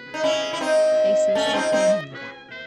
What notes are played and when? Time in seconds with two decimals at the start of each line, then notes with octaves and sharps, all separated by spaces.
0.14 D#4
0.24 C#4 E4
0.53 E4
0.61 C4 D#4
1.35 A3 C#4
1.46 C#4
1.53 C4 D#4
1.72 C4 D#4